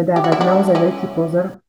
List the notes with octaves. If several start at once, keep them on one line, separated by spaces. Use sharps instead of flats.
G4
F#4
E4
D4 F#4
C#4 E4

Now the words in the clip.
dávať naozaj veľký pozor.